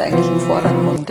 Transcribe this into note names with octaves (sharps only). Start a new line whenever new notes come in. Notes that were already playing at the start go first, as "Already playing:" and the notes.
C3 E3 F3 B3 F4 C5
C3 F3 B3 F4 C5